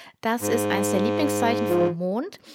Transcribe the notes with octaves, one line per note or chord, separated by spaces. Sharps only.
G#2
F3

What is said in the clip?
Das ist eins der Lieblingszeichen vom Mond.